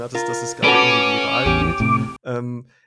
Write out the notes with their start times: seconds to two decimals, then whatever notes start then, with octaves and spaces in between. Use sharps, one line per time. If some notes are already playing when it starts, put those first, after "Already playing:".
0.14 F4 A#4
0.64 C#4 F#4 A4 B4 D6
1.46 A1 E2 G4
1.80 A2 C3